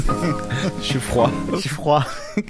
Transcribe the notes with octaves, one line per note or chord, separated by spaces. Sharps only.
G#2 F3 C4 D#4 D#6
F2 D#3 G#3 C#4 C6